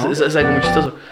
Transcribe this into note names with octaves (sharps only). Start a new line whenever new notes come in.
A#4 C5
F2 B2 A#4 D5 F#5
G1 F3 B4 G5 D6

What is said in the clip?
Es, algo muy chistoso.